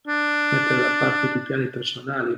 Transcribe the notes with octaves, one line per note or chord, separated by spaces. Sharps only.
D4